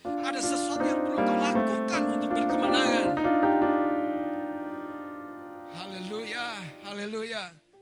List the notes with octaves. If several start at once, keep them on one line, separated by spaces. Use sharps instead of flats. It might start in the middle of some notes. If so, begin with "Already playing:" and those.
D4 F4
D4 F4
D4
C4 D#4
G3 A#3
A3 C4
A#3 D4
D4 F4
C4 D#4
G4
D4 F4
C4 D#4
D4 F4
D#4
D4 F4
D#4 G4
D4 F4